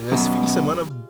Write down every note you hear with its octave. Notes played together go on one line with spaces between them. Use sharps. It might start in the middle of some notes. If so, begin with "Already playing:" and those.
F#2 B2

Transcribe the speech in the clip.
Esse fim de semana